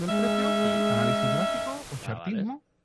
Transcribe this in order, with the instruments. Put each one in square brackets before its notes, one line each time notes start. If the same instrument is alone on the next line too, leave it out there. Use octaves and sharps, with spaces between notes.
[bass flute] G#3 [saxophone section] C#4 D#4 E5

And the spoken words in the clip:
del precio, mm. análisis gráfico o ah, chartismo.